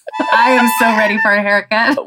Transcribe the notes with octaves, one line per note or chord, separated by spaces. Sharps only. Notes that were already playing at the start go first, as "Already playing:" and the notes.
A5 B5